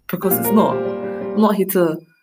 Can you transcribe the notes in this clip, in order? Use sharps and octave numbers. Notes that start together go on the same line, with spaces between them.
G4
A#2 F4
G3 A#4
C5
A#2 G4
G3
G3
G3